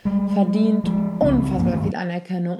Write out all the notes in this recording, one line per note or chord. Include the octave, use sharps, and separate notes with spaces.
G3 G#3
F3 G#3
C#2 C#3 C4
G2 F3 A#3 B3
G2 D#3 G#3 A3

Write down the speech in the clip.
verdient unfassbar viel Anerkennung.